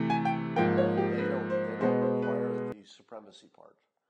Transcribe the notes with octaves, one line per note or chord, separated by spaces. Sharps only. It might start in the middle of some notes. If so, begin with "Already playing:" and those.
Already playing: C3 E3 A3
G#5
G5
G#2 F3 A#3 G5
C#5
G4
B4
C5
B2 G#3 B3 C5
C5
B4